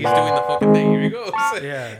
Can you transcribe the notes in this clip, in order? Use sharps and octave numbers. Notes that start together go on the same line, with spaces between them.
B4 D5 F#5 G#5 C6 F#6
D#3 G#3 C4
A5 C#6 F6